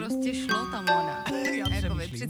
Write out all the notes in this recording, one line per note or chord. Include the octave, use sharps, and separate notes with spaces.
C4
F#3 F#4 C#6 D#6 G6
F#4 D5 A5 D6 G6
C#4 G4 C5
B6
C#2 F#2 A2 G7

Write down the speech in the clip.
už prostě šlo ta moda. Já Jakoby přemýšlím.